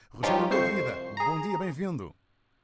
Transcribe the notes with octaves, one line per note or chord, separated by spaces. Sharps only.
G2 F3 C#4 D#4 F4 G4
C2 F2 C5 C#6 C7
G#4 A#5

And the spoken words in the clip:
Rogério Boa Vida, bom dia, bem-vindo.